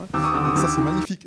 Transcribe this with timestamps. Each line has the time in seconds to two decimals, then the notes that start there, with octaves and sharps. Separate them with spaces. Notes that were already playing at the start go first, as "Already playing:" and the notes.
0.13 D#2 D6 E6
0.24 C#6 D#6
0.34 D3 D6 E6
0.45 C#6 D#6
0.55 D#2 D6 E6
0.77 D#3